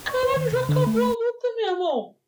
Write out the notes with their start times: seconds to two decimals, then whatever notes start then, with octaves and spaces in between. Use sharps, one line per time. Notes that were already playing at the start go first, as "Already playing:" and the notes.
0.10 C#6
0.23 B4
0.37 D#3
0.52 C3
0.69 D3
0.87 A3